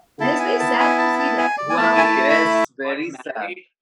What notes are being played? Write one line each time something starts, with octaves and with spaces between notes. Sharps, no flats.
B3 E4 A5
G#5
A5
G#5
A5
A5
G#5
D5
G#5
A3 E4 A5
G#5
A5
B5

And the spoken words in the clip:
it's very sad to see that you know yes very sad